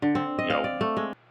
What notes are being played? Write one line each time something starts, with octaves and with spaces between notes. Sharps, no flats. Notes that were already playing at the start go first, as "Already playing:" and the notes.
D3
C4
D#5
F5
D5
A3
G#3